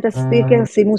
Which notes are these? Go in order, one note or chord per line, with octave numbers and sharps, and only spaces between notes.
C3